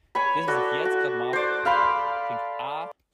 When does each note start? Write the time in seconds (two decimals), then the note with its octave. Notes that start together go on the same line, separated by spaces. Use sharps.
0.15 C#5 G#5 B5
0.47 F#4 A4 D5
0.85 F#4
1.33 C5 D5
1.65 F5 A5 B5 C6